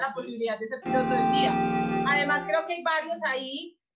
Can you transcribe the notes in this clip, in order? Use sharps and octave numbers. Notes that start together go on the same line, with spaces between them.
D#1 F3 C4 G4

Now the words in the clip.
la posibilidad de ser piloto del día. Además, creo que hay varios ahí